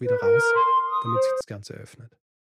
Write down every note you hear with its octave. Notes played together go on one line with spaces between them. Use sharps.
B4
A#4
C6
D#6
C5